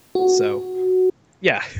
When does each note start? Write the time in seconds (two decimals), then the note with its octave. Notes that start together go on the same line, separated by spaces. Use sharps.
0.15 F#4